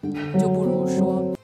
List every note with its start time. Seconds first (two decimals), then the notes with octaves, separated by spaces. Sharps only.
0.03 D3
0.34 F#3
0.65 C4
0.97 F#3